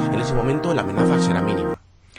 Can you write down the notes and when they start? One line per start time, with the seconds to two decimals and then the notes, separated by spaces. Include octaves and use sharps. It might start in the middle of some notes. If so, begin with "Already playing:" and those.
Already playing: C3 D#3 A#3 D#4
0.97 F3 C4 D#4 A#4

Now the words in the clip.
En ese momento la amenaza será mínima.